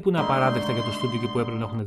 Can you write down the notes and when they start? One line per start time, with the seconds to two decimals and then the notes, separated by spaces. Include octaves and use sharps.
0.17 D3 G#3 A3 D#4 C6